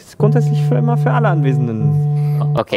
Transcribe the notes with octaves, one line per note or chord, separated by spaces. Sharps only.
D3
D3